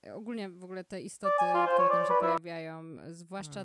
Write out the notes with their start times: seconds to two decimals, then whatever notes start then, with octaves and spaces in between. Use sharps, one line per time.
1.25 D5
1.38 G#5
1.54 F4
1.66 C5
1.79 C#5
1.90 D5
2.10 B4
2.22 E4